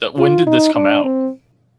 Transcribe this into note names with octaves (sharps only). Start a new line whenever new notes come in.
F4
D#4
D4
C4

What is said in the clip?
That when did this come out?